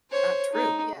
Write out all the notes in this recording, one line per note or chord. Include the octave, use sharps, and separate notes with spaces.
C5 C#5
D#4